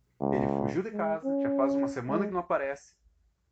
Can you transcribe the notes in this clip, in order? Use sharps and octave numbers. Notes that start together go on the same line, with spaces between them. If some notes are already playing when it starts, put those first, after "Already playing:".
C#2
G#3
C#4
G#3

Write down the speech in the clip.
ele fugiu de casa, já faz uma semana que não aparece.